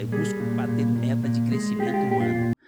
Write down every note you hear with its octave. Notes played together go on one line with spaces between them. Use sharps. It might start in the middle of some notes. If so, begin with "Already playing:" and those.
Already playing: A#2
G3 G#4
A#2
A#2
A#2
A#2
G#3
G#3 G4
F4
G4
A#2 G4
F4
A#2